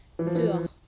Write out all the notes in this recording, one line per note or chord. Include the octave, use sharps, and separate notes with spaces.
E3
F3
E3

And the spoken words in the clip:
dehors.